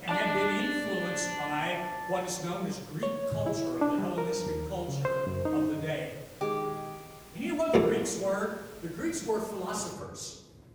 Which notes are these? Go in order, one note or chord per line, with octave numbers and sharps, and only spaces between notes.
D5 A5
C#5
E4
D4
G3
A#4
D#2
C#3
C5
F#2
D#4
D#3 G#3 G4
D#2 A#2 E3 F#3 A3 A#3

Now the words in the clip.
and had been influenced by what is known as Greek culture, or the Hellenistic culture of the day. And you know what the Greeks were? The Greeks were philosophers.